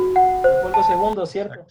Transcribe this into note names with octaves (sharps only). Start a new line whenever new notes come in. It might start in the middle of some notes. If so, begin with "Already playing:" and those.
Already playing: F#4
F#5
C5
A5